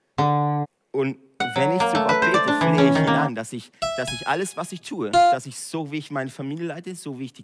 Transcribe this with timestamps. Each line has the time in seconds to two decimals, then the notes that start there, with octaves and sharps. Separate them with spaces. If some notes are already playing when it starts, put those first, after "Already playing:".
0.18 D3
1.40 F#5
1.56 F#3
1.80 A#3
1.95 A3
2.09 B4
2.22 C5
2.34 D5
2.48 D4
2.61 E3
2.78 C#4
2.95 D#3
3.07 A#3
3.82 E5
4.08 G#5
5.14 F4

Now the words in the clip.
Und wenn ich zu Gott bete, flehe ich ihn an, dass ich, dass ich alles, was ich tue, dass ich so wie ich meine Familie leite, so wie ich die